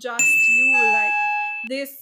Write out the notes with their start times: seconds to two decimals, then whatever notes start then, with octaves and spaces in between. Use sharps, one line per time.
0.19 E7
0.74 G#5